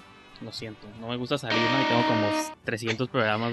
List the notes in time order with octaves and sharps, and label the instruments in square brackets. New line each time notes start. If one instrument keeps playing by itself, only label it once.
[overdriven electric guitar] D#4 D5